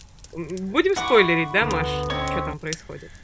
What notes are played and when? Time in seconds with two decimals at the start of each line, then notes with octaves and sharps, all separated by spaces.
0.96 E4 F#5 C#6 D6
1.60 D2 B3 E7
2.10 C4 C#4 C#5 D#5 C#6